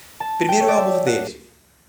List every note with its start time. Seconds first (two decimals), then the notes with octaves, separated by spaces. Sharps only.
0.20 A5
0.48 G5
0.60 C#5
0.68 D5
0.77 E5
1.07 F#5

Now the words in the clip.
Primeiro é o amor dele,